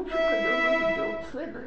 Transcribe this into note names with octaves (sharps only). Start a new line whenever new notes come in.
E4 E5